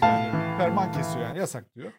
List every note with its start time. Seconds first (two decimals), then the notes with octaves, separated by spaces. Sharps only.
0.02 A2 F5 A5
0.33 E3
0.64 A2
0.95 E3